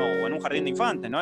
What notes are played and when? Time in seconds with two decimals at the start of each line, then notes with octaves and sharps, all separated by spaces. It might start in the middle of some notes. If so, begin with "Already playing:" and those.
Already playing: C#3 F#3 C#4 F#4 A#4
0.52 C#3 F#3 C#4 F#4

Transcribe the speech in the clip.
o en un jardín de infantes, ¿no?